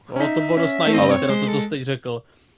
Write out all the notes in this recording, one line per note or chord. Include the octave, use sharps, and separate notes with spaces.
C#4
D#4 E5
C#4 E5
A3
C4 D#5
C#5
G#3 C5
A4